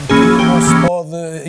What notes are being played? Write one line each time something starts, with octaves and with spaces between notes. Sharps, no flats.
E3 A#3 C#4 G#4
G4
E3 A#3 C#4